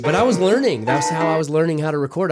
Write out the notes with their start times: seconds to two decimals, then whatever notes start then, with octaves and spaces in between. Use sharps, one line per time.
0.04 D#3 G3 D#4 A#4 C#5
0.87 A#2 D#4 B4 A5
1.20 G#3 D#4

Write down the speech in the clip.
But I was learning. That's how I was learning how to record.